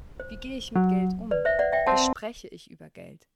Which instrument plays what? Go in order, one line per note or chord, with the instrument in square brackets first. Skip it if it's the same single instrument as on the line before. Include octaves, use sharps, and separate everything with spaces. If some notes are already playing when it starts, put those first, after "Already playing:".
[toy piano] C5
[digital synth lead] F#3
[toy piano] B4 D5
C5 E5
D5 F#5
E5 G5
[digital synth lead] C4 [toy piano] F#5 A5